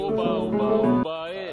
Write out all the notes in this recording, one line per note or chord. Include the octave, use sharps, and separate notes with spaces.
A3
A2 F#3
G#3
A3
B2 F#3 B3